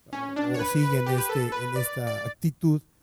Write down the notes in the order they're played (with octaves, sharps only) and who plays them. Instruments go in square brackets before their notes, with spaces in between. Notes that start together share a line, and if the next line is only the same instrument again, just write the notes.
[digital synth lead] C#4
D4
C#5
B4
B4
G4
B4
A4
B4
D5
D5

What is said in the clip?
o, sigue en, este, en esta actitud,